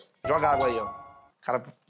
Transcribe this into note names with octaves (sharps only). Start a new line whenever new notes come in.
E5
B5
G#5
F5
C#6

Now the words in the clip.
Joga água aí, ó. O cara